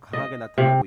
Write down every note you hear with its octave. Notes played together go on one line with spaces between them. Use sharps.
D#5
C3